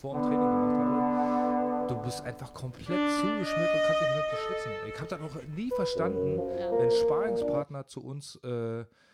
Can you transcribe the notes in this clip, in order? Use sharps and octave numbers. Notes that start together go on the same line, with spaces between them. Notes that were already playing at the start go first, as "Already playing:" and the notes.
D3 B3
D4
D#5
A4
B4
F#2
F#2
F3
A#3
A#2
D4